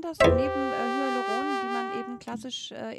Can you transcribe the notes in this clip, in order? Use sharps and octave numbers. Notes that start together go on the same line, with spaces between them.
E2 G4 C5 E5